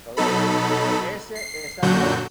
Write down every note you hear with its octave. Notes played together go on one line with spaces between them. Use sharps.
B2 F#3 D#4 A4 B5
C7
F#2 A#2 D3 F#3 F#4 G6